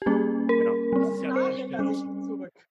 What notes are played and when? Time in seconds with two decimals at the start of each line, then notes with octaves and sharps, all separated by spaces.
0.02 G4
0.06 G3 A#3 C#4 G#4
0.49 A#4
0.93 G3 C4
1.36 C5
1.79 G3 C#4